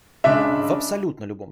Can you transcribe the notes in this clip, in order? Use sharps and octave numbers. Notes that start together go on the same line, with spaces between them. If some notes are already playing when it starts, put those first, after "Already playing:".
C#3 G#3 D4 E5